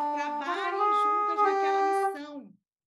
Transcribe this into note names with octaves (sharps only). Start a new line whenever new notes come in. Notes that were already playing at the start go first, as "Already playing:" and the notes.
Already playing: D4
F4
G4
F4
G4
G#4
G#4
G4